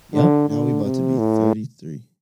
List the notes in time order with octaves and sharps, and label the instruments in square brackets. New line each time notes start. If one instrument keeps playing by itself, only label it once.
[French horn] D3
D3
C3
A2